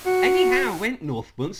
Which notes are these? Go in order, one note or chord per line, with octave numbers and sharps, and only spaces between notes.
F#4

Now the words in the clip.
Eddie Howe went north once.